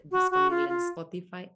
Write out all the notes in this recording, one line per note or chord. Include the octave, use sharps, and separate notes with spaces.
F#4
F#4
F4
F4